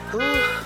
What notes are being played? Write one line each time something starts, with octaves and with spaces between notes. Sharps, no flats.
G#4 B4